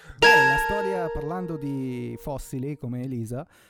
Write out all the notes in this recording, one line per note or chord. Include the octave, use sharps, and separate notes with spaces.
A#4 A5 G#6 F7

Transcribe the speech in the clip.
Beh, la storia, parlando di fossili come Elisa,